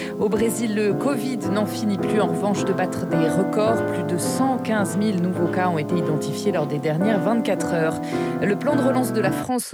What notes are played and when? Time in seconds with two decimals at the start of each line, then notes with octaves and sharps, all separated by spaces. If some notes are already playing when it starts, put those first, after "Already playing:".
Already playing: F3 G#3 C4 E4
0.31 B2 A3 D4 F4
0.86 D3 G#3 C4 F4
1.42 A2 F3 B3 E4
1.98 C3 E3 G#3 B3 F4
2.54 C3 F3 A3 E4
3.09 E3 B3 D4
3.66 A2 G#3 D4 F4
4.22 C3 F3 B3
4.77 A2 E3 A3 E4
5.33 A2 G#3 D4 F4
5.89 F3 G#3 C4 F4
6.45 F3 B3 E4
7.01 C3 F3 B3 D4
7.56 E3 B3 D4
8.12 C3 E3 B3 F4
8.68 B2 A3 E4
9.23 D3 A3 E4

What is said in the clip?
Au Brésil, le Covid n'en finit plus en revanche de battre des records. Plus de 115 000 nouveaux cas ont été identifiés lors des dernières 24 heures. Le plan de relance de la France